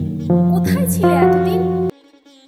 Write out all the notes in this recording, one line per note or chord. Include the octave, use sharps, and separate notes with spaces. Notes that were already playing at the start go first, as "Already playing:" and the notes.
Already playing: F#2 D#3 A#3
F3
F#2
F3 F4
F#4